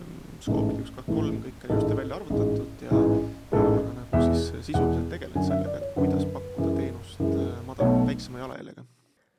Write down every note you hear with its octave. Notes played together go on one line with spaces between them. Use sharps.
A1 G#2 E3 A3
A1 G#2 E3 A3
A1 G#2 G#3 A4
A1 G#2 G#3
A1 G#2 E3 G#3
A1 G#2 E3 G#3 A4
E2 B2 G#3 E5
E2 B2 G#3 F#5
F#2 D3 F#3 G#5
E5
D5
C#5
F#2 D3 F#3 B4
F#2 E3 G#3
F#2 E3 G#3
B1 B2 F#3 A3 C#5